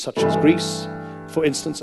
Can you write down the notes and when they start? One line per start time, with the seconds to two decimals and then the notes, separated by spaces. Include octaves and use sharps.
0.17 G2 E3 A3
0.24 G#3
0.33 A3